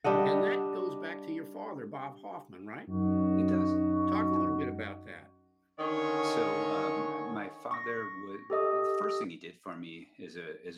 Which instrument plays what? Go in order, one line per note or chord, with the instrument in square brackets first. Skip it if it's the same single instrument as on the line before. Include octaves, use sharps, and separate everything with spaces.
[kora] G3 D4 D#5 F#5
[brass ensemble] F#2 D#4 F#4
[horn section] D3 D#3 C#4 C#5
[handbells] C#6 A#6
G4 A4 D#5 D#6